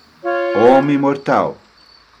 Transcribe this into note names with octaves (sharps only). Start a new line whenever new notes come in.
F4 C#5